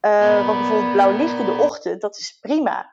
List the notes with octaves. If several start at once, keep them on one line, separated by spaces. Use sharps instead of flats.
B3 A#4 D5